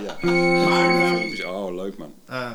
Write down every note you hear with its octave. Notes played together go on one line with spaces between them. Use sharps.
F3 C4 C#7